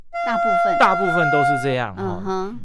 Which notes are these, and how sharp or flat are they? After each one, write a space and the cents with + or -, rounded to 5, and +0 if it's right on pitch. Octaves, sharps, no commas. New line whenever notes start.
F5 -25
F5 +15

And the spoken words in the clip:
大部分大部分都是这样哈。